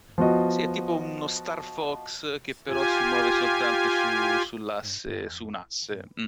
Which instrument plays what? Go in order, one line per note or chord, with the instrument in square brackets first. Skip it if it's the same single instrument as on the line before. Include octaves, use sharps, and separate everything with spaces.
[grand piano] F3 B3 F#4 D#5
[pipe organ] F4 G4 G#5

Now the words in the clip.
Sì, è tipo uno Star Fox che Sì. però si muove soltanto su, sull'asse, su un asse,